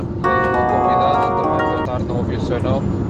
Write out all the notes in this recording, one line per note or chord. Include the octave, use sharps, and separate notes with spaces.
A#3 F#4
B2
G#4
F#3
A#3 A#4
D#3
A#4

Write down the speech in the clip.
Uh, convidada também, boa tarde, não ouvi o seu nome,